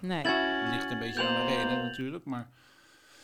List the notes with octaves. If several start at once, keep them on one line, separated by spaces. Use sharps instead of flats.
C#4 E4 F#4 G#6 A6 F#7
B2 A#3 B3 C5 G6 F7 F#7